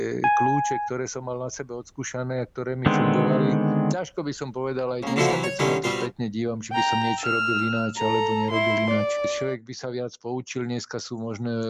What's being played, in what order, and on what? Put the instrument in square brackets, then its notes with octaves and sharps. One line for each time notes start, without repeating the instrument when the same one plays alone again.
[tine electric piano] G#5
[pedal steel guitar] D3 D#3 G#3 B3 C4
[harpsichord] C#2 A#3
B2 D3 F3 A3 E4 F#4
C3 E3 F#3
C#5
D3 D#3 G3 C#4 E4
B2 G3 C4 F4
[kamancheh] G5 A#5
E6 F6
A4 A#5
E4 C6
D5